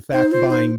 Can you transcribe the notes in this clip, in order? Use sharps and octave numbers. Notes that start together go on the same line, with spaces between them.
D#4 C5
F4 C5
D#4 C5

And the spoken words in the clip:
fact buying